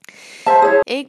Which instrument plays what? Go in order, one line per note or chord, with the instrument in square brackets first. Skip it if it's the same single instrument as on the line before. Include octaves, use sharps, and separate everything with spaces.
[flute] C5 [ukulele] E5 A5
[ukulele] E4 G#4 [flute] C#5